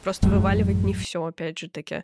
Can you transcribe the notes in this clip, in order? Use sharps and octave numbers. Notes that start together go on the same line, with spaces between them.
A1 F#2 F#3 G#3